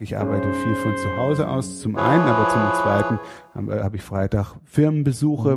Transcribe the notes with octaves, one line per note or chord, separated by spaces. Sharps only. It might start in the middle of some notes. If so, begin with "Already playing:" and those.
B1 F#2 C#4 G#4 C5
E3 F3 E4 G#4 B4 C#5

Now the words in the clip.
Ich arbeite viel von zu Hause aus zum einen, aber zum zweiten habe hab ich Freitag Firmenbesuche.